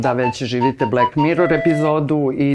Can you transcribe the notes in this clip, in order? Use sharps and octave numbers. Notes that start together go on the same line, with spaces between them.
G#5
A5
A#5
A#5
B5
A#5
E5